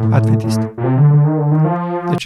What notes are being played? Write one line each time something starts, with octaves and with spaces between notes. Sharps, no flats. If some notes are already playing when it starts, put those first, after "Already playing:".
Already playing: A2
A2
A#2
C3
D3
D3
D#3
D3
D#3
F3